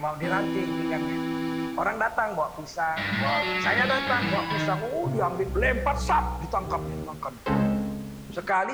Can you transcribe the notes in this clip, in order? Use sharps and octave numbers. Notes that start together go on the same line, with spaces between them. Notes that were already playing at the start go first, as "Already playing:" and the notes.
E3 C4 E4
G2
A2
D4
F#3
G2
F3
C#4
G2
E3
B5
D#3
C3
C2
B1
D#2
C#2 G#3 C4 C#4 A4 C5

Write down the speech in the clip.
bawah diranti pinggangnya. Orang datang bawa pisang, bawa saya datang bawa pisang, oh diambil, lempar sap, ditangkapnya, dimakannya. Sekali